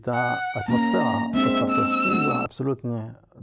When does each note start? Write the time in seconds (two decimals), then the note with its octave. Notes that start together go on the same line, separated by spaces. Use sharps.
0.13 F#5
0.68 A#3 C#4 A#5
1.34 G#3 C4 D4 E5
1.69 E6
2.09 A3 D4 F#4